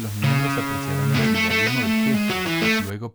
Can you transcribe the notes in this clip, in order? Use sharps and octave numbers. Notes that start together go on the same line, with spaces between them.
C#3
B3
A3
A3
A3
B3
A3
G#3
F#3
E3
A3